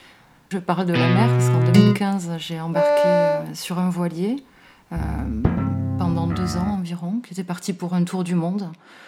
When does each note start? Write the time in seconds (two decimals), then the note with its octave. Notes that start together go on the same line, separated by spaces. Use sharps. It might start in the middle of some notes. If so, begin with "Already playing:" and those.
0.95 B2
1.74 G#3
2.75 D4
4.96 C#2 G#2
5.44 F2 F3 A#3
5.57 G2 C3 E3 G#3
6.10 G2
6.29 D2